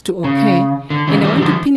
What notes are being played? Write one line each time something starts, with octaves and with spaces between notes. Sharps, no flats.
C#3
D3
C#3 E3
E3 G3
G3
D3 F3